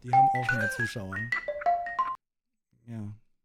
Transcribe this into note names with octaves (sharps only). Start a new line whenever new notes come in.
G5
B6
F#6
G6
G#6
A#6
B6
D5
F5
A#6
C6